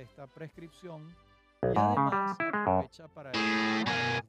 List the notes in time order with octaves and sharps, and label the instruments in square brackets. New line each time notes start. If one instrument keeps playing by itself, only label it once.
[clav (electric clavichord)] B1
G#2
C#3
G3
E4
G#3
F#2
[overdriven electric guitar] A2 [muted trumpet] G#4
[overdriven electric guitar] B2 A#4 [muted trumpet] G#5